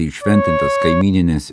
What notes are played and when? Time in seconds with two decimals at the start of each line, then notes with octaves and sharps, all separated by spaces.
0.23 C#5